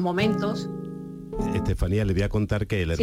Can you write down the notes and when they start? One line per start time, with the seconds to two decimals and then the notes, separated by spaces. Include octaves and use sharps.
0.20 C3 D#3 F#3 G#4
1.33 A4
1.39 A#2 F#3 A3 C4 G#4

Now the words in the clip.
momentos Estefanía, le voy a contar que el Sí.